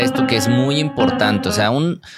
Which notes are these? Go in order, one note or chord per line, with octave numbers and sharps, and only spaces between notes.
C4
C#4
C4
C#4
C4
B3
C4
G#3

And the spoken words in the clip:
esto que es muy importante, o sea, un,